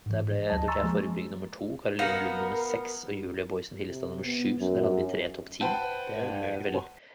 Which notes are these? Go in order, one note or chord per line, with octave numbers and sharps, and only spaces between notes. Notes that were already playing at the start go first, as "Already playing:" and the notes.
G#2 E3
D2 F#3 D#5 A5
G#5 A#5 C6 C#6 E6 A6
F3 G#3 A#3 G#4
B3 D#4 F#4 A#4 F5
C3
B3
F#2
B4 C5 F#5 G5 A5